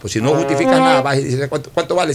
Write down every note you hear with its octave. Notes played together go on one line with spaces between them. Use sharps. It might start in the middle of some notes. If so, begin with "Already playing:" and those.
C#3
C4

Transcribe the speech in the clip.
Pues si no justificas nada, vas y dices, ¿cuánto, cuánto vale?